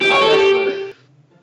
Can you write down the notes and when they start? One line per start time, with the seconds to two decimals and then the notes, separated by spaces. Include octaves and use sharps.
0.02 G4
0.12 C#5
0.22 A4
0.32 G4